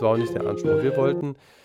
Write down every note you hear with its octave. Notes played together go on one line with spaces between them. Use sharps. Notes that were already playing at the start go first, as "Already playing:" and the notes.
Already playing: G#4
F4
F3
G#4
D#3 A#4
C5
F3